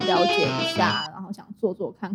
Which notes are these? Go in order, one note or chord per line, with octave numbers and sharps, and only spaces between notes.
F#4
F4
G#4
C3
E4
G#2
B5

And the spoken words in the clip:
了解一下，然后想做做看。